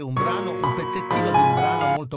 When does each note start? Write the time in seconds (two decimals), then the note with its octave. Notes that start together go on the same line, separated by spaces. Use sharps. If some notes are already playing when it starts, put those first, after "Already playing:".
0.16 A#2 F#3 C#6
0.64 B5
1.11 G#2 F3 G#3 B5
1.34 G#5
1.57 F#5
1.81 F5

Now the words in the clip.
un brano, un pezzettino di un brano molto